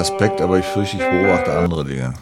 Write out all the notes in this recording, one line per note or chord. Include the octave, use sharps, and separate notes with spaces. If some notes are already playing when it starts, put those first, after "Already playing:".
Already playing: G3
G3
G3
C4
B3
A3